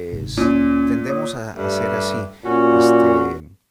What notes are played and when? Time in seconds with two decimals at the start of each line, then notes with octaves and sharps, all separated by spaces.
0.12 G1 G#2 C3
0.37 D2 A#2 C#4
1.06 A#3 C#5 D#6
1.56 G2 G3 A3
2.44 A#2 C#4 F#4